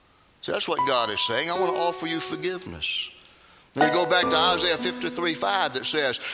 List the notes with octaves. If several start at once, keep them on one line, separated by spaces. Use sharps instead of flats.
B5
F#4
B4 D#5 F#5
F2 C4 D6
B3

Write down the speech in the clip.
So that's what God is saying. I want to offer you forgiveness. Then you go back to Isaiah 53 5 that says,